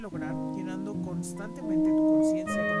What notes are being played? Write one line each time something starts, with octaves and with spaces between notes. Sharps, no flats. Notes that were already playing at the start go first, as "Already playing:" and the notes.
D#3 C4 D#4
F3
D#4
G#3 C#5 D#5